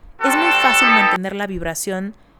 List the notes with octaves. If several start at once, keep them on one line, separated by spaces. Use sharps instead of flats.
G3 C4 F#4 A4
B3 D#4 G4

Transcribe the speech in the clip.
es muy fácil mantener la vibración